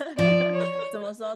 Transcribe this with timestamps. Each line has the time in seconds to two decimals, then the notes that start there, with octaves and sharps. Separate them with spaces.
0.18 F3 D5
0.54 C#5